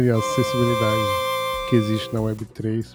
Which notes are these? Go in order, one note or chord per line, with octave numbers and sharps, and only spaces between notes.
C5 C6 D6